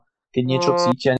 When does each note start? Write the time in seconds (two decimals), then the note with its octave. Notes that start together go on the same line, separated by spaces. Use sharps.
0.48 F3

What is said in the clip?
keď niečo cítia,